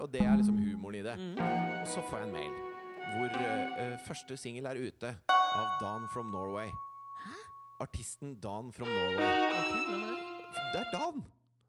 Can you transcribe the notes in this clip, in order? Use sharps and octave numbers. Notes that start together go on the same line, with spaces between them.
G#3
F3 A#3 D#4 G4 F#5
B4
F#4
F#5
C4 G4
F#5 C#6
A#4
D#4 F#4
E6
F4
F5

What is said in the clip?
og det er liksom humoren i det. Mm. Og så får jeg en mail hvor uh, første singel er ute av Dan from Norway. Hæ? Artisten Dan from Norway. Ok, hvem er det? Det er Dan!